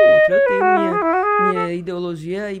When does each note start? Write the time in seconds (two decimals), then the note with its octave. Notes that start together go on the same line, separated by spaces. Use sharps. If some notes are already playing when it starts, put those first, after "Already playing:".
Already playing: D#5
0.30 C#5
0.46 B4
0.61 F#4
0.77 E4
0.92 G#4
1.02 E4
1.13 F#4
1.23 G#4
1.54 A4